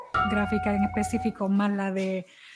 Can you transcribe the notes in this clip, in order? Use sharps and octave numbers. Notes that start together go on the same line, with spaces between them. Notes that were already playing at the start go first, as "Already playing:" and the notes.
A1 F2 E3 F#5 D6 E6 F6